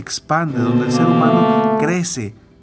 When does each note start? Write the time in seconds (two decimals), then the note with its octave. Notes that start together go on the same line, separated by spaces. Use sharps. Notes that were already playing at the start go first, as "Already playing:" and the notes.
0.51 B2 D3 C4
0.91 A#3
1.24 A3